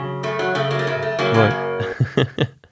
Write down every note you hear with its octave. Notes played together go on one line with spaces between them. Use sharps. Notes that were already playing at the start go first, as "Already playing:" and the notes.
Already playing: C#3 F#3
F#2 A3
F#3
C#3 A3
F#3 A#3
A3
F#2 F#3
A3
C#3 F#3 A#3
F#3 A#3
F#2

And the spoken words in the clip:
ja. Mooi.